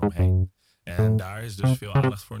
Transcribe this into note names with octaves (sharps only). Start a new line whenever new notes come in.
G#2
F#2
A2
C3
C#3
C3